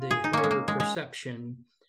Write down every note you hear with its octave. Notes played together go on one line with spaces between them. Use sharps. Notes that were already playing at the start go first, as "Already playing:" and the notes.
Already playing: F4
G#4
D#4
A#3 C#4
G#3
A#3
G#3
G#3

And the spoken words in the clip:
the whole perception